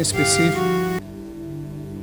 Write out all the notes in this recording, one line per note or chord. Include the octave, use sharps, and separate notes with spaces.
G4 F5
F3 F#4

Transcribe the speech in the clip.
específica.